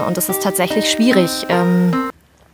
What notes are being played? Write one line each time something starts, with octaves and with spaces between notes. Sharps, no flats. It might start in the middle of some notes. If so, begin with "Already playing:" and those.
Already playing: D#4
G4
D#4
C4
A#4
C4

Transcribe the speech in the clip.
Und das ist tatsächlich schwierig. Ähm,